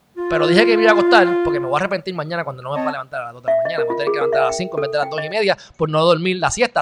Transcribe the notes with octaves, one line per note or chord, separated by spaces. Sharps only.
F4
C4 C#5 D#5 A5
E5
D#5
A#4
F4
G#4
A#4
E5
G5
A4
G5
D#5